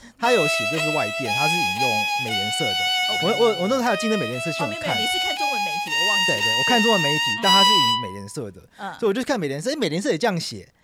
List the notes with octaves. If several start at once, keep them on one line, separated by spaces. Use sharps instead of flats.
E5
E5
G#5
G#5
F#5
D#5
E5
F#5
G#5
A#5
A#5
B5